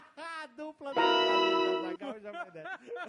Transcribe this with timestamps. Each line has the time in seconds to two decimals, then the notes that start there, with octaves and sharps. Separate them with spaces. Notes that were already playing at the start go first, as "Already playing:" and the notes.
0.97 E4 F#4 A#4 B4 F5 A#5 B5 E6